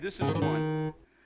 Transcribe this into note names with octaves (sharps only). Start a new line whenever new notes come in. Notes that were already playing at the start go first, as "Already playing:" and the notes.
C#3
D#3
E3
D#3